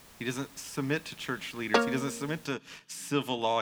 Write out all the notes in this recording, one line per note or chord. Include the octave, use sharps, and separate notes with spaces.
A#3 A#4 C#5